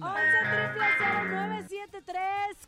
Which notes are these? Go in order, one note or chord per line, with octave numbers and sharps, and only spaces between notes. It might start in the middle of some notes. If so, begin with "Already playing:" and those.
D#4
G#2 C3 G#3
C4 D#4 F4
G#2 F#3 G#3 A#3
F#2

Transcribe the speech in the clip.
nadie. 11 triple 0973.